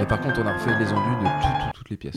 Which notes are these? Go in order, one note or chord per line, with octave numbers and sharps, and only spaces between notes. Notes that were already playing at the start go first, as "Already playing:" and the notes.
Already playing: G#1
F3 G6
F3 G6
F3 G#6
G1 G#6
G1
B5
G1
D2 G#5
D2 G5
G#5